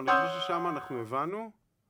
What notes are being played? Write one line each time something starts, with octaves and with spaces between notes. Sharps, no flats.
C#5 F#5 C6 D#6 E6 G6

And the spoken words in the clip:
אני חושב ששם אנחנו הבנו